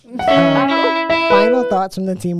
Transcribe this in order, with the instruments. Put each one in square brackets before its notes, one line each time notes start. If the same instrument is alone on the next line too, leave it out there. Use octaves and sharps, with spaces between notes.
[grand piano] F#5
[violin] C#4 [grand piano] E5
[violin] E4
[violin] E4 [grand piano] E5
[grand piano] B4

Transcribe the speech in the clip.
Oh. final thoughts from the team.